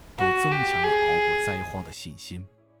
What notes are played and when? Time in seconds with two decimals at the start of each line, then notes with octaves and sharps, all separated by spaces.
0.19 F#4
0.51 G4
0.84 G#4